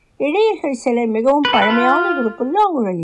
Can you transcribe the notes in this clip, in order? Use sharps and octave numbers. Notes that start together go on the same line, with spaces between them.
B4
A4
B4
F4